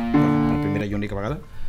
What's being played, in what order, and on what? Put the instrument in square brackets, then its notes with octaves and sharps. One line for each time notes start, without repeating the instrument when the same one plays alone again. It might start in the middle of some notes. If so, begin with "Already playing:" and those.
Already playing: [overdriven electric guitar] A#2
[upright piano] D3